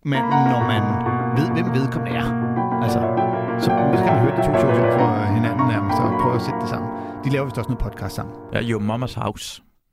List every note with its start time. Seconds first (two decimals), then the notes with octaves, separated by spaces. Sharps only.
0.14 A#3 A#5
0.23 B5
0.30 A#3 F#5 A#5
0.46 A#3
0.61 B2
0.76 B2
0.90 A#3
1.06 B2
1.20 A#3
1.35 A#3
1.50 B2
1.67 A#3
1.82 A#3
1.96 A#3
2.11 A#3
2.26 A#3
2.42 B2
2.56 F#3 G5 B5
2.71 A#3 G5 B5
2.87 A#2 D5 F#5
3.02 A#2 C#5 E5
3.17 F#3 E5 G5
3.33 A#3
3.48 A#3
3.63 F#3
3.69 G5
3.77 A#2 D5 F#5
3.93 F#3
4.02 A#5
4.08 A#2 E5 G5
4.24 F#3
4.38 F#3 E5 G5
4.53 A#2 C#5 E5
4.68 A#2 B4
4.77 C#5
4.83 A#3 B4 D5
4.93 G5
4.98 G2 F#5 A#5
5.14 G2
5.29 G2
5.44 G2
5.59 G2 A#5 C#6
5.75 G2
5.89 A#3 G5 B5
6.04 F#3
6.12 B5
6.19 A#3 A#5 C#6
6.34 F#3
6.50 A#3